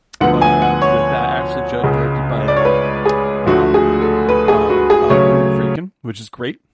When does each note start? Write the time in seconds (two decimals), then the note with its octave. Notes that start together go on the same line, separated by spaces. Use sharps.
0.21 D2 D3 F3 B3 F#5
0.42 G#5
0.62 F#5
0.82 C#5
1.83 C#2 C#3 G#3
2.48 D5
2.56 C#5
2.65 B4
3.06 G#4
3.46 D2 D3 F3 A3 F#4
3.74 G#4
4.01 A4
4.29 B4
4.48 G#4
4.70 F#4
4.90 G#4
5.10 C#3 F#3 A3 C#4 C#5